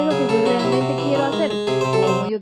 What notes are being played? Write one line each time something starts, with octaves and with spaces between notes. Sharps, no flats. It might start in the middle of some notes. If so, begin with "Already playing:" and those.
Already playing: F#3
C#3 G#4
C#3 A4
F#3 F#4
C3 E4
F#4
C3
E3
D#3
G#3
G#3
C3 G#4
C3 C5
A4
F#3 C5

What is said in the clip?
es lo que yo realmente quiero hacer? ¿Cómo yo